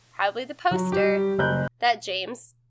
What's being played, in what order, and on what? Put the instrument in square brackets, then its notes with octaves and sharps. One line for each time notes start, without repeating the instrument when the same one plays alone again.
[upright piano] F#3
G3 G4
F#1 F#6 G6